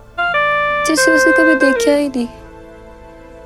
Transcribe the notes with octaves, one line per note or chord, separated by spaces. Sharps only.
F5
D5
C5
C5
A#4